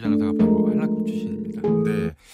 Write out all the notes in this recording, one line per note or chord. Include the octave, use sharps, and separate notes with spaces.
A3 D4
F3 G#3 A3 A#4
E3 A3 G#4